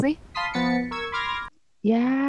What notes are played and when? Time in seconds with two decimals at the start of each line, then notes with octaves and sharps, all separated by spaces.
0.35 F5 A5 B5 C6 D#6 B6
0.53 F3 B3 A6 B6 C#7
0.91 A#4 C#6 E6 G#6
1.12 B5 C6 D6 F6 G#6 A#6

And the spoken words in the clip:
sih ya